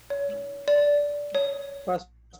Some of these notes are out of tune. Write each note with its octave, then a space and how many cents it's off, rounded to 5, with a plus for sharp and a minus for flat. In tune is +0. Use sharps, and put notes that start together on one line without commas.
C#5 +30
D5 -10
C#5 +10